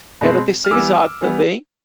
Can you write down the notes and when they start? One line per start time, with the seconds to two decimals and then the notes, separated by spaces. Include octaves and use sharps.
0.21 B2 G#3 C4
0.64 F6
0.71 E3 G3 B3 D6 E6
1.21 E3 G3 B3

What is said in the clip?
era terceirizado também,